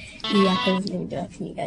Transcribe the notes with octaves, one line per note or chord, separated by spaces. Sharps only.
A3
A3
C#4
B3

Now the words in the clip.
i jako je zanimljiva knjiga.